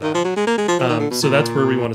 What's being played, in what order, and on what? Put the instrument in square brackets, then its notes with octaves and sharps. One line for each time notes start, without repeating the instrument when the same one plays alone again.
[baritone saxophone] D#3
F3
F#3
G#3
A#3
G#3
F3
F3
D#3
D3
B2
A#2